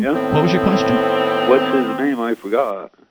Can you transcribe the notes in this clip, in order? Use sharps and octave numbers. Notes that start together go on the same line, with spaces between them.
A2 D#3 B3 C4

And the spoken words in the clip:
Yeah. What was your question? What's his name? I forgot.